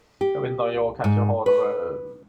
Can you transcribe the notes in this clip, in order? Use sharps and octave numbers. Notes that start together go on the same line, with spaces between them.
G4
G#2
B4